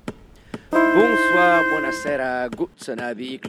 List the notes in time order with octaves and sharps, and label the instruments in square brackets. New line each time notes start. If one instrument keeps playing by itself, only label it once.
[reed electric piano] D#4 E4 [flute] C5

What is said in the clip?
Bonsoir, buonasera, guten Abend.